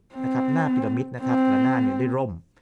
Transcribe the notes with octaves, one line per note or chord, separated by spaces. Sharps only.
C4
C4